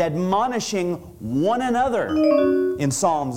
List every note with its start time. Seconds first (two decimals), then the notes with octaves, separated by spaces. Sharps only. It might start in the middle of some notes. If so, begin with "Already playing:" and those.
2.09 D#4
2.16 D#5
2.24 D5
2.31 C#4
2.38 F#4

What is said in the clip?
admonishing one another in psalms